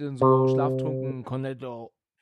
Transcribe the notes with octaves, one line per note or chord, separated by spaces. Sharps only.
C3